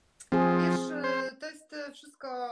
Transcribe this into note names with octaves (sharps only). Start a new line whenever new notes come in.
F3 C4 G#4
C5